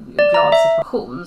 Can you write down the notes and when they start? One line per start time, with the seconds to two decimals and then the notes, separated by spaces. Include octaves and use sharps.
0.19 D5
0.34 A#5
0.52 E5